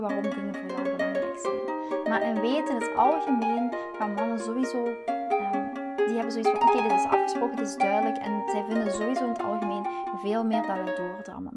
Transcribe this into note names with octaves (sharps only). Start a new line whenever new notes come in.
C#4 D#5
C#5
C#4
C#4 D#5
C5
C#4
C#5
C#4 D#5
C#5
F4
G4 C5
D#4
G4 C#5
D#5
G4
D#5
D#4 C#5
C5
D#4
C#5
A#4 D#5
G5
G4
G#5
A#4 G#5
G#5
A#4
F5
F4 D#5
A#4
D#5
A#4 C#5
F4
A#4 D#5
A#4
C#4 F5
G#4 G5
C#4
C#4
G#4
C#4
G#4 G5
G#5
A#5
G#4 G#5
G#5
C#4 G#5
G4
C#4
C#4
C#4 G5
C#4
A#4
G4
F4 D#5
C#5
F4
D#5
F4 F5
F4 F5
F4 G#5
F4 G5
F4
G#4
D#4 F5
D#5
D#4 C#5
C#5
D#4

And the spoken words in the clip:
waarom dingen voor jou belangrijk zijn. Maar en weet in het algemeen gaan mannen sowieso ehm, die hebben zoiets van: oké, dit is afgesproken, dit is duidelijk. En zij vinden sowieso in het algemeen veel meer dat we doordrammen.